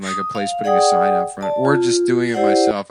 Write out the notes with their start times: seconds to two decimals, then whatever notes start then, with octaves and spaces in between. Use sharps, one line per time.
0.07 D#6
0.35 F5
0.64 G#4 D5 F#5 G5 D#6
1.41 D5 A5
1.65 F4
2.34 E4 G4 C5 D5 F#5